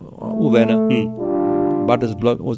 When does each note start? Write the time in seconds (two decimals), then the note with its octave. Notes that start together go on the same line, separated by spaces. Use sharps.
0.22 A3
1.17 G3 D4 F4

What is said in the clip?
ऊ भएन। बाटो ब्लक